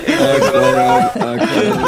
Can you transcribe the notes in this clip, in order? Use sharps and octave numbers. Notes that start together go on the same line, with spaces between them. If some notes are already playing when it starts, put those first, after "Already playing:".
C#5
C#5
F#5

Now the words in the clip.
Incroyable, incroyable.